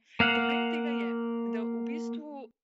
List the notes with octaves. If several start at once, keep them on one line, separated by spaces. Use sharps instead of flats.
A#3 F5 F#5